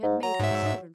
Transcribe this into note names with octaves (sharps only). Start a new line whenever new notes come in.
G#2
F#3 A#5
G#2 E5